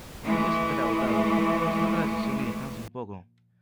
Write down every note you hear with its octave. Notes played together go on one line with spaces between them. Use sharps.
E3 G#3 A3